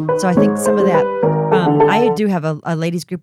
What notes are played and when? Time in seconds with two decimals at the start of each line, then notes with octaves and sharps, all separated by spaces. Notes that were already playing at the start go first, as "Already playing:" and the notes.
Already playing: D#3
0.09 B4
0.37 G#2 C#5
0.66 C5
0.80 G3
0.94 B4
1.23 G#1 A#4
1.52 A4
1.66 D3
1.80 A4